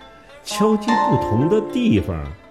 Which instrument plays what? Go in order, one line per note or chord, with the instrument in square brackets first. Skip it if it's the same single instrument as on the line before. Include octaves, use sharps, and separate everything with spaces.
[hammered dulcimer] G#3
[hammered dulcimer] D3 F3 C4 [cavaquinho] A5 A#5 C6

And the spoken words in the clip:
敲击不同的地方，